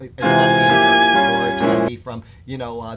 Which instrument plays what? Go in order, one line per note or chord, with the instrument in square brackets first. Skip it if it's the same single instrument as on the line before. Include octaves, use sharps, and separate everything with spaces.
[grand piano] C3 E3 G#3 C4 F4 [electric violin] G#5
[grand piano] F3 A#3 E4 G4
G3 C#4 F4
A#2 F3 G#3 C#4 E4